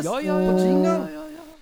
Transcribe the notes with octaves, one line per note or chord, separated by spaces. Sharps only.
F#3